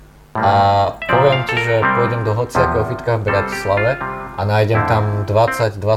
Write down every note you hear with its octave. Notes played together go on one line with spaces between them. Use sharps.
A2 G3 A#3
E5
A#2 F3 C4 D5
F5
A4
A#4
C3 G3 C4
E2 C3 F3
C3 G3 C4 A4
G4
F4
C3 G3 C4
F2 D3 A3 C4 E4
C4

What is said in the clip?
a poviem ti, že pôjdem do hociakého fitka v Bratislave a nájdem tam 20-22